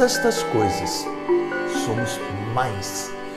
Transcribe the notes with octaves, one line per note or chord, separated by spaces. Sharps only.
C#5
A#4
G5
D#4
G#4
F4
C5
C#4
C#5
G#4